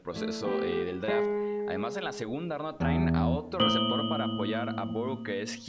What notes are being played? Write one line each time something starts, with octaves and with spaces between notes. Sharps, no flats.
A3 E4 D5
B3 C4 G4
G#3
E2
A2 A#3 C5 D#6 F#7 G7